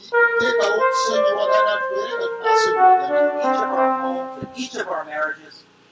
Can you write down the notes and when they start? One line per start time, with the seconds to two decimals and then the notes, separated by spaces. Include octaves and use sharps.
0.13 A#4
0.79 C5
1.12 D5
1.45 C5
2.11 A#4
2.44 A4
2.77 F#4
3.10 D4
3.43 C4
3.76 C4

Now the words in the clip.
teekawo okusonyiwagana tubeere nga tunaasonyiwagana Each of our homes and each of our marriages,